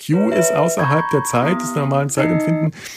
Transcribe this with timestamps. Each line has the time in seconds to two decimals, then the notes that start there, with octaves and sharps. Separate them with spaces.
0.13 E4 B4 C#5
0.32 G4 B4 E5
0.78 A#5 B5 C#6 G6 G#6
1.40 B3 E4 G4 D#6
2.17 D#4 E4 D#5 E6 C7 C#7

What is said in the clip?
Q ist außerhalb der Zeit, des normalen Zeitempfinden,